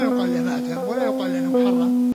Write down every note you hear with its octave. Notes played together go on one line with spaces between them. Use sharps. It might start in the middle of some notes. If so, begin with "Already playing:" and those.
C4
B3
C4
B3
C4
B3